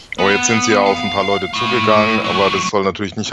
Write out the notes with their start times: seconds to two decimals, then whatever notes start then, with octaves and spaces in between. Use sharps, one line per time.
0.19 B3
0.86 F5
1.53 A3 E4
2.24 F#3 A3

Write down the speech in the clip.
Aber jetzt sind sie ja auf ein paar Leute zugegangen, aber das soll natürlich nicht